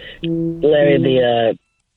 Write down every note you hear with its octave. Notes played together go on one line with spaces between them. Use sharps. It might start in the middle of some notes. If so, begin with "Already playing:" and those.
E3
E3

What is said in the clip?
Larry, the